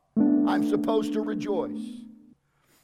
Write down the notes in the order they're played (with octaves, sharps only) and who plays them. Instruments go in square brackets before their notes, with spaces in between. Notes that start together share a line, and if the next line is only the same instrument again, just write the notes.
[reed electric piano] A3 B3 D4